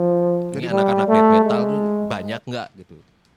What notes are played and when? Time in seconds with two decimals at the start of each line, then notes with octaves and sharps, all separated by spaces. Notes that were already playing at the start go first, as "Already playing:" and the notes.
Already playing: F3
0.71 G3
1.08 A3
1.45 G#3